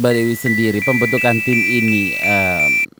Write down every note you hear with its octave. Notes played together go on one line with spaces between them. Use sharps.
B6
B6
D7
E7
D7
E7
D7
D7